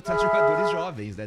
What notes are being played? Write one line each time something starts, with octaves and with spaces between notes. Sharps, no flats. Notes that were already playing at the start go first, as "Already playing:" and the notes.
G#4 E5 B5 F6